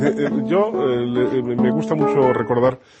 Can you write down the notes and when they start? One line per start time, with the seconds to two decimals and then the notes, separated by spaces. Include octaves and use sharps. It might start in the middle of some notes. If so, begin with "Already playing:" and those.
Already playing: A3
0.32 A3
0.74 F#4
1.16 D4
1.59 A3
2.01 D4 G#4
2.22 A4